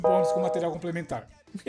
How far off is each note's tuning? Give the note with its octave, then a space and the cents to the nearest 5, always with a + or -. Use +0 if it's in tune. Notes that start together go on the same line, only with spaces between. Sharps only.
B4 +0 D#5 +0 G5 +45